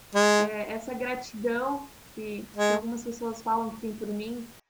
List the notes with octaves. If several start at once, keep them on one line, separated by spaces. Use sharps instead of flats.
G#3
G#3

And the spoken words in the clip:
é, essa gratidão que, que algumas pessoas falam que tem por mim,